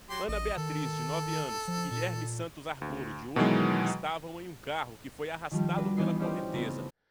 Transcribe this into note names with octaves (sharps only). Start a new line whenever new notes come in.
F#3 G4 C6
A1 D#5
D#3 A4
F3
A#2
D2
B2 D#3 E3 F#3 G#3
D#3 F3 G3
D4 F#4 B4
E3 B3 D#4 B4 C7
C#4 D#4 F4 G4 C5 D5
C#3 A3 B3 C4